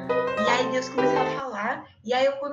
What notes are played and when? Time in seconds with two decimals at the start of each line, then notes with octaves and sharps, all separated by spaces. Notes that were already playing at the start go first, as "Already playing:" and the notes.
Already playing: C3 F#3 C4
0.09 B4 D#5
0.27 C5
0.37 D#5
0.45 C3 F#3 C4 A4 C5
0.98 D#3 A3 C4 G4 B4
1.16 A4 C5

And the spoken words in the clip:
E aí Deus começou a falar, e aí eu